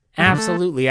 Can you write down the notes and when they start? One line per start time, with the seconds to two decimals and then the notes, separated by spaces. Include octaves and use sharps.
0.20 G3
0.26 G#2
0.32 D3
0.38 A3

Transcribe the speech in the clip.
absolutely.